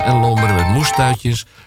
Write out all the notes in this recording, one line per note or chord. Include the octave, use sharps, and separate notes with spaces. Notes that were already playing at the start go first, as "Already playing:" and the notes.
Already playing: A3 D#4 G4
C4 D#4 A4 G5
A#5
A5
A3 C4 G4 A5
A#5